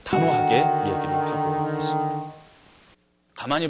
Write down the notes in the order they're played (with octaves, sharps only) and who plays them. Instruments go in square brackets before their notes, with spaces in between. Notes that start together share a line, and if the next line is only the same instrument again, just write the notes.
[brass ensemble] D3 D#3 [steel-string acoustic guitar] F#4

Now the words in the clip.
단호하게 얘기를 하고 있습니다. 가만히